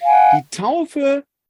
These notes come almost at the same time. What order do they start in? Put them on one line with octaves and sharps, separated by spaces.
F5 G#5 F#5